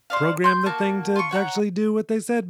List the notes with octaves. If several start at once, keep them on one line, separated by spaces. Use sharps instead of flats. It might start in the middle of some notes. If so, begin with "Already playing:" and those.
C5 D5 F5
C6 G6
A#3 F#4 A5
F4 C#6
C#5 F#5 A5 A#5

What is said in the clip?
programmed the thing to actually do what they said.